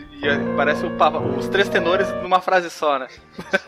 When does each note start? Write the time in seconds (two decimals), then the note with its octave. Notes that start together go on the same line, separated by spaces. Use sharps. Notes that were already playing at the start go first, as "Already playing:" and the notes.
0.23 A#2 F3 A#3 C#5
0.35 C#5
0.46 C5
0.71 C#5
1.19 B2 F#3 A#3
1.67 D#5
1.79 C#5
1.85 D5
1.91 D#5
2.03 D5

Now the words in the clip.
e parece o os três tenores numa frase só, né?